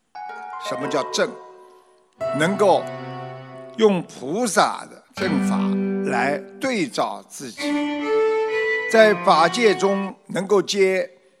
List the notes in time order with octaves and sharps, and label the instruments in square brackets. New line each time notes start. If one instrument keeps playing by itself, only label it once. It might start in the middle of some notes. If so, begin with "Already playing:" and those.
[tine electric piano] F#5 G#5
[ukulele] A#4
[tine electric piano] C6
[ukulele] D#5 F5
[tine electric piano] F#4 A4 [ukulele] C5 B5
[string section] C3 B3 F#4 [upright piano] E5
[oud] G3 B3
[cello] D4
A4
B4
F3
F#4